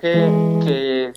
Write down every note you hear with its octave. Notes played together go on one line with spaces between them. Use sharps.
E3 G#3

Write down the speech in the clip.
que, que